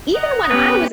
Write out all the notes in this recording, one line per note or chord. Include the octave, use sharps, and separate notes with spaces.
F#5 A#5 D#6
B3 C#4 G4 B4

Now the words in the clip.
even when I was